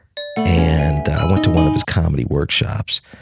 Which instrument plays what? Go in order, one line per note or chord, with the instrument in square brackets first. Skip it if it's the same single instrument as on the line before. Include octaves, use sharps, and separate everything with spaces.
[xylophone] D5
[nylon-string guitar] A3 [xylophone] F#5 B5
[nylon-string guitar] C#4 [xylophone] G4
[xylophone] B4 E5 G#5
E5
G#5 B5 E6
[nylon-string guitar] D#4 [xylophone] D#5
[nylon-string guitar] D#4 [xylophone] G#5 B5 D#6